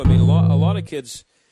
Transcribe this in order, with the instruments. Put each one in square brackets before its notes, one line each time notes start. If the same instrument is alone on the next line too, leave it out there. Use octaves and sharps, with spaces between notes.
[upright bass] G#2 E3